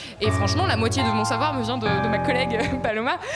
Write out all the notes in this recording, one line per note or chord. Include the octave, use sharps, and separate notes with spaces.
F#2 A2 D6 A#6 D7
F#4
F5 G5 A5 C6
F1 D5 G#5 G6